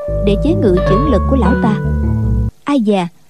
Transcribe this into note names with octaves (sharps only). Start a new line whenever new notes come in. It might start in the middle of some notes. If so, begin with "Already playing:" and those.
Already playing: D5
G#1
E3
G#2
G#1
D5
D3 C#5
D2
D2
F#3 B4
D3
D2
A2
B1